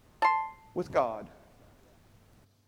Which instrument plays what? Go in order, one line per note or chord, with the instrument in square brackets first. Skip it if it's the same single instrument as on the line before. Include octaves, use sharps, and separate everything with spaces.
[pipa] A5 C6